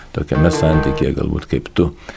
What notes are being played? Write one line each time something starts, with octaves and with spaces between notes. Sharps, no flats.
D#3
D3
D#3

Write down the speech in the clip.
tokiame santykė galbūt kaip tu,